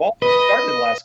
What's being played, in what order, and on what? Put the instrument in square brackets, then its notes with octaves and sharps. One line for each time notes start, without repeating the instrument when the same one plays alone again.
[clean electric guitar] B4 [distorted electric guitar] D#5